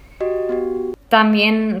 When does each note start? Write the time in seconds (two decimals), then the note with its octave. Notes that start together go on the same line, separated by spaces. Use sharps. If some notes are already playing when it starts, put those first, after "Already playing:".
0.20 F#4 G4 D#5
0.49 B3 F#4 G4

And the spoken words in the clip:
También